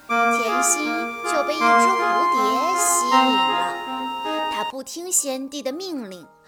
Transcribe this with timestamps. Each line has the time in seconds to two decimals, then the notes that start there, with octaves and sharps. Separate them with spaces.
0.10 A#3 D6
0.47 F4 G#4
0.85 A#3
1.23 F4 G#4
1.60 A#3 C6
1.98 F4 G#4
2.36 C4
2.73 F4 G#4
3.11 C4 A#5
3.48 F4 G#4
3.86 C4
4.24 D#4 G#4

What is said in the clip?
甜心就被一只蝴蝶吸引了，它不听先帝的命令，